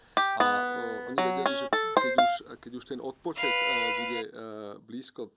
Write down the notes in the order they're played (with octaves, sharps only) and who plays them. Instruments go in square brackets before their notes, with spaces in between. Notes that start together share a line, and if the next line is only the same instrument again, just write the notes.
[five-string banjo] G4
B3
F#3
C#4
A4
C5
F5
[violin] B4 F5